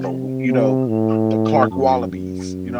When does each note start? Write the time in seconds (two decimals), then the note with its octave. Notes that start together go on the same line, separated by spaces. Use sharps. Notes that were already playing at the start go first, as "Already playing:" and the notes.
Already playing: C3
0.48 C3
0.89 A2
1.71 F#2
2.12 F#2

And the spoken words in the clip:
the you know the Clark Wallabees. You know